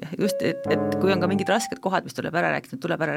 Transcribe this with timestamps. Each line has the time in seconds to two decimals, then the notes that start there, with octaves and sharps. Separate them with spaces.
0.24 C#5
0.65 G#2 D3 G#3
1.21 G5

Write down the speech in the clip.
just, et, et kui on ka mingid rasked kohad, mis tuleb ära rääkida, tuleb ära